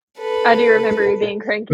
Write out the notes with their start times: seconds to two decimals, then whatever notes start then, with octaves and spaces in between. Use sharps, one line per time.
0.19 A4 B4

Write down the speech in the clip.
I do remember you being cranky.